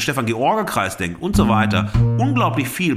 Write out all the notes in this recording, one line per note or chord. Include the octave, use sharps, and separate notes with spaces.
G#2
A#2